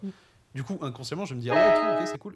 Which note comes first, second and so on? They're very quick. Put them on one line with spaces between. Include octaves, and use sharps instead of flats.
G#4 D#4 E5